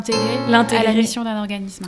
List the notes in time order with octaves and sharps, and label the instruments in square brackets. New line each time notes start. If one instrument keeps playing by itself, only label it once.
[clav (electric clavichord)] A#2 A#3 [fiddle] C#4 [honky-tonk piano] A4 [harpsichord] C5